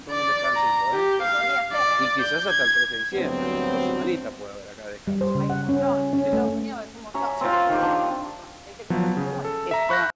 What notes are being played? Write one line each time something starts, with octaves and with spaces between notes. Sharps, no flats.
D5
A#5
G4
F5
D5
G6
G#6
D2 G2 F#3 B3 C4
G3
C5
C#3
F#5
C#4
C#4
A3
C#4 E5 A#5 C#6
C4 F4
D#3 G4
D4
F3 F#3 B3
C#3
A4
E5 A#5
B5 C#6 F#6 G6 A#6